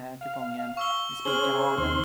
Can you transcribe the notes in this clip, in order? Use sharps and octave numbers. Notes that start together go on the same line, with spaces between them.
F5
C#6 E6 G7
C#4 G#4 C5 F6 F#7 G7
D#2 C5 C6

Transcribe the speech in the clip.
här kupongen, spikar av den